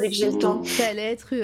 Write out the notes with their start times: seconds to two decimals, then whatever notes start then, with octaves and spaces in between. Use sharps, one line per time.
0.22 C3
0.32 G#2
0.42 F#3
0.53 F2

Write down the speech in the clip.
dès que j'ai le temps. Ça allait être